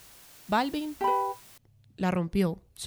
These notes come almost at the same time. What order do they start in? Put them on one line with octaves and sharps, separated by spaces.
G4 B5 B4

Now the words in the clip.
Balvin la rompió, Sí.